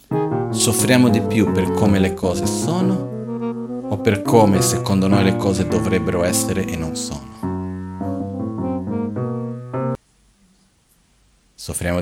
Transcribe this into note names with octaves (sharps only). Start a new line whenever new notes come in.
D#3 G#4
A#2 G4
A2 F#4
G#2
G2 G#4
G#2 A4
A4
F#2
A#4
F#2 A4
F2
G4
G2 F4
G#2
A#2
B2 D#4
C#4
A3
A#3
A#3
A#3
B3
C4
C4
D4
C#3 D#4
E4
B2 F4
F4
D4
A#2
A2
A2 C4
B3
F#2
G2 C#4
G2
C4
A2
F#2 C4
G#2 A#3
B2 A#3
C3 A#3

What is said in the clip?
soffriamo di più per come le cose sono o per come secondo noi le cose dovrebbero essere e non sono? Soffriamo